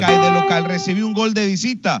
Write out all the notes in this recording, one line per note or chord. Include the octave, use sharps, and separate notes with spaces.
G4